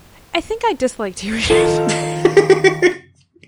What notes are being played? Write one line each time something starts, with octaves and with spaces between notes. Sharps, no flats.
D#3 F3 F4 A4